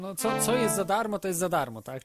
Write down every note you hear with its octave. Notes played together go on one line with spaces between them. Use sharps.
D3 A3 C4
E4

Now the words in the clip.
No, co, co jest za darmo, to jest za darmo, tak?